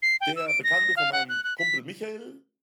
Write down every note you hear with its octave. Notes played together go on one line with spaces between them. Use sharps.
C7
G5
E6
D7
A#6
F5
F#5
F#6
F#6
B6